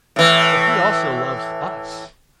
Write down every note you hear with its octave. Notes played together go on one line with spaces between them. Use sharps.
A2 E3